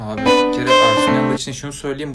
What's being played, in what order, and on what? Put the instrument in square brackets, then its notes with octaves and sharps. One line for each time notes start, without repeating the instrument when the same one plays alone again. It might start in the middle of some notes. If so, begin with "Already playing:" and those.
[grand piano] C4
[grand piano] B3 D4 [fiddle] B4
[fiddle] C5
[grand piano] D4
A3 C4